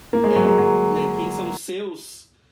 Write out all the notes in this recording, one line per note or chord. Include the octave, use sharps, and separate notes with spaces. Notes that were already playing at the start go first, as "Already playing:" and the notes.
A#3
G#3
F#3
G#3
F#3